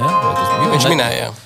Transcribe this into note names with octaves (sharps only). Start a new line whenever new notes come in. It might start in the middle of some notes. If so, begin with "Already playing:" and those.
Already playing: F2 C#3 F3 C4 F4
G#3
A#3
C4
G#3
A#3
E3